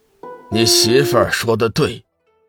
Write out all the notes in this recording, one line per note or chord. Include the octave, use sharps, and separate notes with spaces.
B4
F4
D4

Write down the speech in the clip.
你媳妇儿说的对，